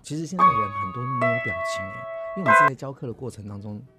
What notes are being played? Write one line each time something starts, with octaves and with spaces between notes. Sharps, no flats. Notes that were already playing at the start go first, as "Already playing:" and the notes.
C#5 C#6 D#6
E5
B4 C5 E5